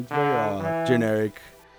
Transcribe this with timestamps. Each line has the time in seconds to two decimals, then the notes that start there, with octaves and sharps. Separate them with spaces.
0.11 D3
0.60 E3